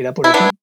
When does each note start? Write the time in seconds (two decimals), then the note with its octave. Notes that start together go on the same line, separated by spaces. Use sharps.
0.24 E4
0.34 B3 D4